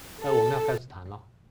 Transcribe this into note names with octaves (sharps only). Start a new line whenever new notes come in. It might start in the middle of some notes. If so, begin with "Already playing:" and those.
A4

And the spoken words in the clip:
呃，我们要开始谈了，